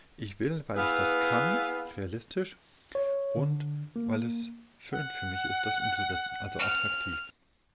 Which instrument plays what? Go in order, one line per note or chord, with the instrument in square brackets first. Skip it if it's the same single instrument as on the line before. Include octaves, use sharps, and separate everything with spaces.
[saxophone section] B3 E4 G#4 B4 F5
[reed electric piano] C#5
D3
A#3
[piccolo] F#5
[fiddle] F6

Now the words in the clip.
ich will, weil ich das kann, realistisch und weil es schön für mich ist, das umzusetzen, also attraktiv.